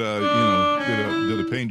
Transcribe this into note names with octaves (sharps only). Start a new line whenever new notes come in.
D4
C#4
E4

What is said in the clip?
a you know did a did a paint